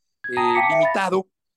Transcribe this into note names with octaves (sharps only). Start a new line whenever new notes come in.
G#6
G5 A5 A#5 D#6 A#6 D#7
F5 G5 A5 D6 B6 C#7
E5
B5 A6 A#6